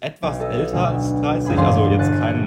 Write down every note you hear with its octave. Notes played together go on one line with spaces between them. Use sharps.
B1
A4 D#5
D2 B2
C#2 F#2 G#4 B5 G#6
E1 G2 D5 F5 C6
G1 F#6 A6 D#7